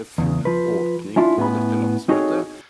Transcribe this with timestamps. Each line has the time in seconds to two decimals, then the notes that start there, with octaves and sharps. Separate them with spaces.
0.18 E2 C#3
0.45 F3 B4
1.16 C#4 D4 E4 F4
1.38 A2 B3 C#4 B5
2.08 C4 D#4 F#4 G#4 A4 C#5